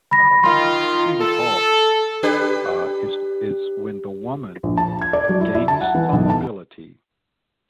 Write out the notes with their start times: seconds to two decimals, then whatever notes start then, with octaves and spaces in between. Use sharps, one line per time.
0.11 B5 A#6
0.44 D#3 F4 C6
1.21 A4
2.23 D4 G4 B4
4.63 A#1
4.77 A5
5.01 G#6
5.13 D5
5.29 F#3
5.41 E4
5.55 E4
5.68 A5
5.81 F#5
5.95 E3
6.13 B1
6.30 A5